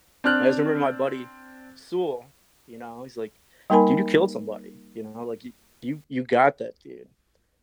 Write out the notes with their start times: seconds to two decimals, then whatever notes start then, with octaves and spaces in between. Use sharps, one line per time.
0.24 C4 D4 F6 F#6
3.70 G3 A#3 D#4 A#4 G#5 B5